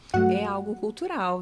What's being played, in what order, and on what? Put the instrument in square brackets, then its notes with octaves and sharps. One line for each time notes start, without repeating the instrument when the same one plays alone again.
[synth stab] G2 F#3 A3 F#4 F#5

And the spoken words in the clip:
é algo cultural.